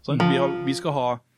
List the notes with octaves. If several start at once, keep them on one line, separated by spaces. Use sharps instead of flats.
F3